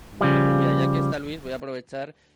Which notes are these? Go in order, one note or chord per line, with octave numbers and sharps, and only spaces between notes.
C#3 F3 G3